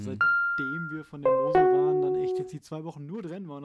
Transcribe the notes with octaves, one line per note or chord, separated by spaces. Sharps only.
F6
C5
F#4